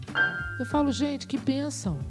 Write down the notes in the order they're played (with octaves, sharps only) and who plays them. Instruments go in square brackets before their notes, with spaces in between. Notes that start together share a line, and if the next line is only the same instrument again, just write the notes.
[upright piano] F6 G6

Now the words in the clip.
Eu falo, gente, que bênção.